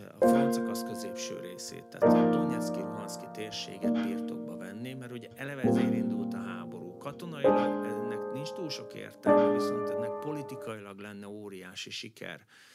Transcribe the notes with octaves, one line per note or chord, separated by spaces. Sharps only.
A#3 F4 C5
F3 A#3 D#4 A#4 D5
A#3 D#4 A#4 D5
A#2 G3 C4 F4 A#4
G#3 D4 G#4 C5
G#3 D4 G#4 D5